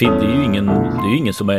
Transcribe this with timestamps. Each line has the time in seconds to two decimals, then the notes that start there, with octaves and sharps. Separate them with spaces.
0.04 E2 C#4 A4 D#6
0.67 C2 F2 B2 D3 A3
0.98 C6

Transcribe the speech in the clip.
det, är ju ingen, det är ingen som är